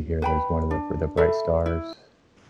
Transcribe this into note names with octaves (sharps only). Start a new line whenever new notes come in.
B4 G5 B5
D4
A4 E5 B5
E4